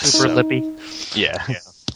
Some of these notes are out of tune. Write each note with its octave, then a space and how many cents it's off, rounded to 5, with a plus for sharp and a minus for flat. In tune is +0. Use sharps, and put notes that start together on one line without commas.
D#4 +20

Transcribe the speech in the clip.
Super so- lippy. Yeah.